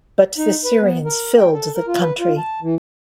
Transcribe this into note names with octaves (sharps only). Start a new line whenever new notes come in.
D#4
B4
B3
A#4
G5
A4
A#4
F4
B4
F4
A5
E3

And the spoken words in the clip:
but the Syrians filled the country.